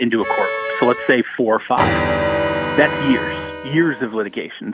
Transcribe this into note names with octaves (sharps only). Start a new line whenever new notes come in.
A4 C#5
G1 E2 D4 D#4 G4 B4 D5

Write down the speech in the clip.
into a courtroom. So let's say four or five. That's years, years of litigation.